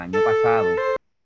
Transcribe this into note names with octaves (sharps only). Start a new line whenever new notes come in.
A4
C5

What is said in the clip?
año pasado,